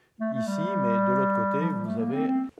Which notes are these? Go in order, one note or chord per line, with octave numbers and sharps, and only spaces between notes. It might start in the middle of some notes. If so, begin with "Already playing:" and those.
A3
A3
G3
F3
G3
A3
A#3
C4
C4